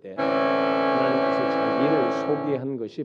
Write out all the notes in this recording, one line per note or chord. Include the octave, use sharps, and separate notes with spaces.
A2 D3 E3 C4 C#4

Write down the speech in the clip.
때 하나님께서 자기를 소개한 것이